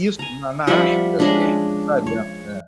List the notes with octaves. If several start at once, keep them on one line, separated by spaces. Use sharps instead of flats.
G#5 A#5
F3 G3 E5 F#5
G#3 C#4 D4 B4
C#5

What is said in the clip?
isso na, na África? Tem. Sabe? É,